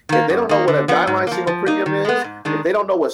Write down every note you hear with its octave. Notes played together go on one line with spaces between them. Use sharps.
D#3 A#3
F#2
D#3 A#3
D3
F3 B3
G#2
F3 A#3
F3
A#3 D#4
D#3
G#3 B3
G#2
D#3 G#3 D4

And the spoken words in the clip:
If they don't know what a guideline single premium is, if they don't know what